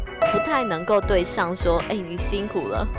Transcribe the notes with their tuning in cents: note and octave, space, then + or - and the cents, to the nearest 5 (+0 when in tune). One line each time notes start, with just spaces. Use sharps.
E5 -5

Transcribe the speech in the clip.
不太能够对上说，哎，你辛苦了。